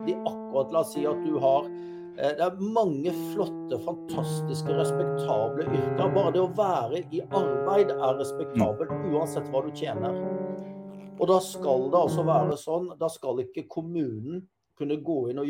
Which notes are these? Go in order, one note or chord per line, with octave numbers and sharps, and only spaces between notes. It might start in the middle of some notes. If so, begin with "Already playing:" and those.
Already playing: A3
F3
E3
E3
D#3
C#3
C3
C#3
D3
C#3
D3
F#3
G3
F#3
F#3
E3
D#3
F#3